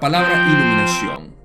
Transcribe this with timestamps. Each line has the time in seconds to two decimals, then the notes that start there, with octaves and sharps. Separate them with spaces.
0.15 F3 C4 C5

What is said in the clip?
palabra iluminación